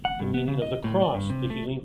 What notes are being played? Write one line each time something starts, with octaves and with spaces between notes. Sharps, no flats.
F#5
G2
B3
C#3
D#5
A2
D5
G2
C3
A3